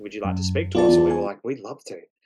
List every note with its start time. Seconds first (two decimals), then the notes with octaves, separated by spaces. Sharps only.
0.25 F#2
0.75 B1 F4 D5 A5
0.88 E2
1.10 G#5